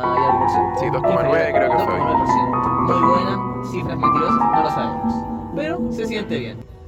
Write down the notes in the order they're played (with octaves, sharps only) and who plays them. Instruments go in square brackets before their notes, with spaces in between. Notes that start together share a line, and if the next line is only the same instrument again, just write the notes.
[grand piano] F3 B5 C#6
A5 B5
F#2 G5 A5
G#5 A#5
F3 F#5 G#5
D3
F3 D5 E5
F3
F#2 D#5 F5
G#5 A#5
F#2
C6
C2 B5
A#5
B2 A5 B5
C2 C#6 D#6
C#6 D#6
B2 C6 D6
C#6 D#6
G3 B5 C#6
B2
G3
C2
E3 C6 D6
D6 E6
D#2 D6 E6
G#5 A#5
E3 G5 A5
D#2
D#2
D#2
E3
D#2
A3
A#1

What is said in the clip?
y algo por ciento. Sí, 2,9 Inferior, creo que fue hoy. 2,9%. Muy 2,9. buena, cifras mentirosas, no lo sabemos. Pero se siente bien.